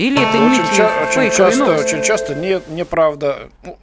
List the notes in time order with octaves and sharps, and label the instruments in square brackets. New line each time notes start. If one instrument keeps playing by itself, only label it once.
[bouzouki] A3 [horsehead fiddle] C5